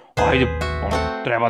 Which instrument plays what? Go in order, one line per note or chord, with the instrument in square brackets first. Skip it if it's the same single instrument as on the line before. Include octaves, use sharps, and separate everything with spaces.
[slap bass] A1 D#2 C#4 [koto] G#4 B4 C5
[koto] F#4 E5
A3 C4 F#5